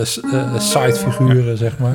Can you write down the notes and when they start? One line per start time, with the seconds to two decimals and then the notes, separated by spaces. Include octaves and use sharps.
0.24 C#4
0.47 G#3
0.71 A#4
0.88 G3
1.06 G#3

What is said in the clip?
uh, sidefiguren, zeg maar.